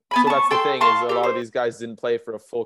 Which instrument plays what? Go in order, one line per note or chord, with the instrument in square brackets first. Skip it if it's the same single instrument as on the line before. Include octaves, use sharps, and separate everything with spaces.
[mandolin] B3 G#5 B5
A5 C#6
A4 G5 C6
F5 A5 C6 C#6
G4 A4
C5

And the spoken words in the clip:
So that's the thing is a lot of these guys didn't play for a full